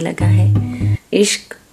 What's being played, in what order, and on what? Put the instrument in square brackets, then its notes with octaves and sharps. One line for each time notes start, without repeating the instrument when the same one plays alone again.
[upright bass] G#2
B3
G#2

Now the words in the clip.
लगा है। इश्क